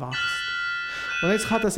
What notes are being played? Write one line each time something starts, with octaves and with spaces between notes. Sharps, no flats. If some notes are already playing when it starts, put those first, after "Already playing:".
F6 F#6 A6 B6 E7 F#7
F#6 G6 D#7 E7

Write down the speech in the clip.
wächst. Und jetzt kann das